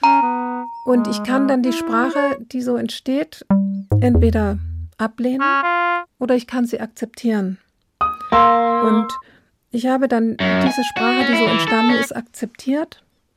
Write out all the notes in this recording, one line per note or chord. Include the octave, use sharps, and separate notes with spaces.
C#4 A#5
B3
G#3
G#3
E4
C#5
G3
G#2
E2
C#4
F4
D#6
A#3 C6 E6
F#2
G#5
F#4
C#4
E4
E3
A4
C#4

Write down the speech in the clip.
Und ich kann dann die Sprache, die so entsteht, entweder ablehnen oder ich kann sie akzeptieren. Und ich habe dann diese Sprache, die so entstanden ist, akzeptiert.